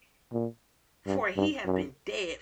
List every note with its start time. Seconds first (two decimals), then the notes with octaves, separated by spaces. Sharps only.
0.32 A#2
1.07 G2
1.36 G2
1.66 F#2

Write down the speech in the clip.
For he have been dead